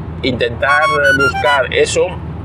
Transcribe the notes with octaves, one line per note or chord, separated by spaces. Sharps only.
C#6
C#6
F#6
F6
G5
B5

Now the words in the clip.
intentar buscar eso.